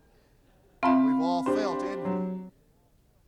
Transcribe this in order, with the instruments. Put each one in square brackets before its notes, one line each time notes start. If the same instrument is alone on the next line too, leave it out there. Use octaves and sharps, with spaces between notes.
[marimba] C4 F4 E5 [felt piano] F5 B5
[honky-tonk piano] D4 G4 C5
[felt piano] F#3